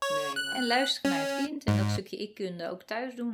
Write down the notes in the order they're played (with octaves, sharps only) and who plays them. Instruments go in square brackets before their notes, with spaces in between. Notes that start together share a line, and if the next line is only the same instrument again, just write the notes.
[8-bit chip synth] C#5
F#6
C#4
G#2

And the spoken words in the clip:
nemen. En luisteren naar het kind en dat stukje ik-kunde ook thuis doen.